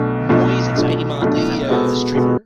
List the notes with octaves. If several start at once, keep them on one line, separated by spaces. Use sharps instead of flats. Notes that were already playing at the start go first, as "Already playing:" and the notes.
Already playing: B1 B2 A3 D4
B1 B2 A3 D4
B1 B2 A3 D4
B1 B2 A3 D4
B2 G#3 B3 F#4 A4
B2 G#3 B3 F#4 A4